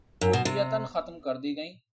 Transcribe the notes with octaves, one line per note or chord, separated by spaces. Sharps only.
F#2
B2
C3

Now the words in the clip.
کلیتاً ختم کر دی گئیں۔